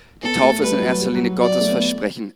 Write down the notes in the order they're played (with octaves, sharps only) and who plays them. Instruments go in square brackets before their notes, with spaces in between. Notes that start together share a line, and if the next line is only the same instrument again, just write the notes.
[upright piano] B3 [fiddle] A4
[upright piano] A3
[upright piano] G3 [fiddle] B4
[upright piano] F#3
G3
F#3
[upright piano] F#3 [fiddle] D5
[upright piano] A3
B3